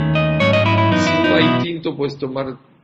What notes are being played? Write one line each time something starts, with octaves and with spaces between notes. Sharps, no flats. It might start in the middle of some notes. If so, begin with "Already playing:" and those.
Already playing: D#2 D#3 A3 C#4
D#5
G#2 F#3 A3 C#4 C#5
D#5
E4
E4
F#2 E3 B3 D#4
E4
D#4
B2 F#3 B3 E4